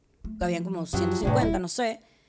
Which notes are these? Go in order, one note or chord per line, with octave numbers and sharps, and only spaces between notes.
A3
F3
F#2 F3 F#3 G4
E2 A2 C3 D#3 D4
D#1 E4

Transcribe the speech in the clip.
habían como 150, no sé,